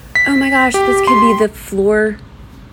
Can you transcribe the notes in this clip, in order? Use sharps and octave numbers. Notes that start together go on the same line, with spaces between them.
B6
G4
C6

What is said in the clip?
oh my gosh, this could be the floor.